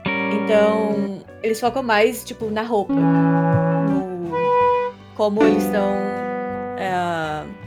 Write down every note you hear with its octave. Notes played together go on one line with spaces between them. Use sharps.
G3 C#4 A#4
E3 C#4
B4
G2 F3 B3 D4 F#4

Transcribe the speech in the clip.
Então, eles focam mais, tipo, na roupa. No, como eles estão. Uh,